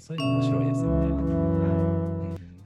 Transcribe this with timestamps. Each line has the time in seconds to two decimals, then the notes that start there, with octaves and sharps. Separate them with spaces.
0.18 B2 D3 C#4 E5
0.81 C#2 E3
1.18 F#2 E3